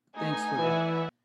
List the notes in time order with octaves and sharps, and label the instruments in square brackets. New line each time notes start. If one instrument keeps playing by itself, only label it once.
[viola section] A3 B3 D#4 [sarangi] G#5
[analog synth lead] E3 [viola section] D5 E5 F#5